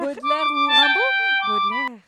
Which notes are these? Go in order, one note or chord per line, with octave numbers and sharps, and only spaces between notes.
D6
D6
D6
A5
G5
D6
B5